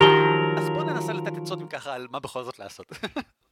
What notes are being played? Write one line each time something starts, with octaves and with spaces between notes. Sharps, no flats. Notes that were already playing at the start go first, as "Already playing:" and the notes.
D#3 F3 F#3 G4 A#4 G7